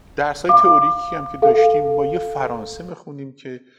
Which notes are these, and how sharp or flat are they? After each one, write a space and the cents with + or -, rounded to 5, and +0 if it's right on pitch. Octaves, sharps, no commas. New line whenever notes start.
F5 +0 D6 +30
A4 +0 F5 +0